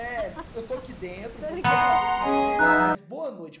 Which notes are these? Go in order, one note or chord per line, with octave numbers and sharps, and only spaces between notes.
B3 F#5 A#5 C6
C#4 G#4 D#5
F3 B3 D#4 E5 A#5 F#6